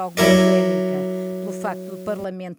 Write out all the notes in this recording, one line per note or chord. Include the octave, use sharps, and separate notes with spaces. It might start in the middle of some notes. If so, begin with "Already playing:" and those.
F#3 E4 A#4 D5